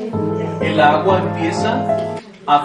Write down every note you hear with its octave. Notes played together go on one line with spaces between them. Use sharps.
G#2 E3 G#3 A4
A4
A4
G#2 E3 G#3 C5
D5
F5
G#2 E3 G#3 A5
F5
G#5
G#2 E3 G#3 F5
F5
E5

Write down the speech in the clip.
El agua empieza a